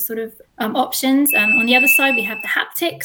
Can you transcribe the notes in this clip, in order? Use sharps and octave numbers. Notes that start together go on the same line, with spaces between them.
E7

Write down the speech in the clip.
sort of um, options. Um, on the other side, we have the haptics.